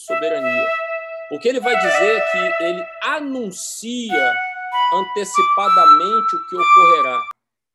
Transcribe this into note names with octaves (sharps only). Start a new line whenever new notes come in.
E5
E5
F#5
E5
D5
E5
F#5
B5
D6
E6
D6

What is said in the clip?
soberania. Porque ele vai dizer que ele anuncia antecipadamente o que ocorrerá.